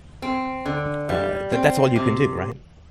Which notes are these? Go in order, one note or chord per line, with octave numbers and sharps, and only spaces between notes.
C4
D3
G3
C4
C3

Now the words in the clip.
uh, th- that's all you can do, right?